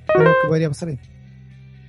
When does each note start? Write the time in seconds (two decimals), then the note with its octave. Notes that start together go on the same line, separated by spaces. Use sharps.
0.09 D#5
0.15 F#4
0.20 A#4
0.26 C5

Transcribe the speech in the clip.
Veremos qué podría pasar ahí.